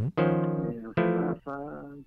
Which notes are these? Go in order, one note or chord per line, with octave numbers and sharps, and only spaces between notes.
D#3 F3 C#4 C5 F#5
E3 F3 A3 E4